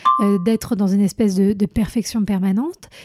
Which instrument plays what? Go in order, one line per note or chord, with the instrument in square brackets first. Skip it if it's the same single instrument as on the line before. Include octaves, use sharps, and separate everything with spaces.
[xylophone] C6 D6